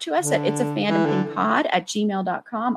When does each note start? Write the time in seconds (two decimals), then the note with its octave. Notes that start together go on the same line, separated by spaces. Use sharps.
0.19 D3
0.88 E3
1.06 D3